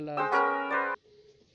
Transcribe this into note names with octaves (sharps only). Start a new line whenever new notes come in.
G#3 C5 G5 E6
B3 C#4 G#4 A#4
B4 C5 D5